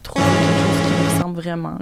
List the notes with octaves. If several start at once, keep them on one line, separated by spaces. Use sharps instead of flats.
G#2 E3 C#4